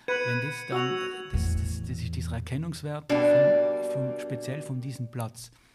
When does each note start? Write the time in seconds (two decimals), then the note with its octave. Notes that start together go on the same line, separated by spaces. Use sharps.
0.08 B4 G#6 C#7 D#7
0.72 F#4 E6 F7
1.34 E2 A2
3.09 B2 G3 A#3 D4